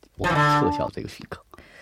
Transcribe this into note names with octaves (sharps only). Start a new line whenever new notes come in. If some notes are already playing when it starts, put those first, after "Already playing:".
F3
E3
D3